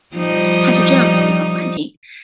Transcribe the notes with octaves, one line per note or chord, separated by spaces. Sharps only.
F3 G3 D#4